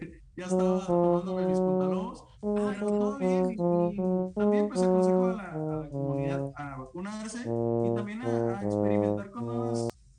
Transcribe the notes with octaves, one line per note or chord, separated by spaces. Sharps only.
F#3
F3
F#3
G#3
G#3
F#3
F3
F#3
G#3
F#3
D#3
C#3
A#2
A#2
G#2
A#2